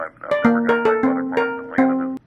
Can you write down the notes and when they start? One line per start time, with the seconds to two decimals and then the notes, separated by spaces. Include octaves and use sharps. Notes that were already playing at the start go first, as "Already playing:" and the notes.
0.31 D5
0.45 A#3
0.69 A#4
0.85 A4
1.03 C4
1.37 A#4
1.78 C4